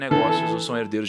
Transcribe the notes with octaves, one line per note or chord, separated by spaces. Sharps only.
E3 A4
A4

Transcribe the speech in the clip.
negócios ou são herdeiros